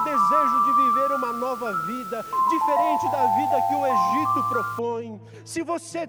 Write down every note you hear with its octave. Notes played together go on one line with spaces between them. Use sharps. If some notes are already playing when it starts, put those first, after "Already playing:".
Already playing: A5 B5 E6
D6
E6
D6
D6
E6
F6
F6
E6
C6
B5
A5
F5
A5
G5
A5
G5
F5
G5
C6
C6
D6
F6